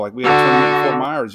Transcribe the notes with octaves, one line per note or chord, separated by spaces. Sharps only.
D3 F#4